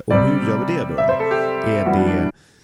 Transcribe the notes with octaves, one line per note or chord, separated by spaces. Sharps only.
C3 G3 C4 D5
E5
C5
A4
G4
E3 G3 B3 F#4
D4
D4